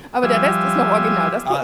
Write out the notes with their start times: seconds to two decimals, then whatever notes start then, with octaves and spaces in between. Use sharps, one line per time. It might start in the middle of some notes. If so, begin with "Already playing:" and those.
0.23 F3 G3 E5 G#5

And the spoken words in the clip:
Aber der Rest ist noch original. Das gucken Ah.